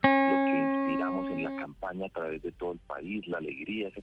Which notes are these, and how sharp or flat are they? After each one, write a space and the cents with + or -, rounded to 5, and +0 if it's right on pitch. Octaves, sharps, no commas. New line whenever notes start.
C#4 -25